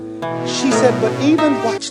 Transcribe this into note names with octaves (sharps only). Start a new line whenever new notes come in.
B2 E3
A2 D#4 A#4
D#4 G4 E5